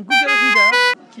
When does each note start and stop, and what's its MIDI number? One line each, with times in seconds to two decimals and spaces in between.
0.11 0.21 79
0.27 0.51 68
0.55 0.68 84
0.72 0.91 71